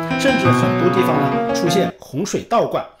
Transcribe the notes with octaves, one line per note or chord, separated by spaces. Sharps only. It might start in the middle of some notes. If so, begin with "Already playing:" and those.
Already playing: E3 E4
C4
C4
B2
F#3
C#3
B3
C#3
A#3
C#4
F3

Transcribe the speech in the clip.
甚至很多地方呢出现洪水倒灌。